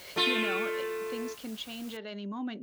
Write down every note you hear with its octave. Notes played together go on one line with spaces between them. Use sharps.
A3 F4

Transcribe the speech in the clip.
you know, it, things can change at any moment.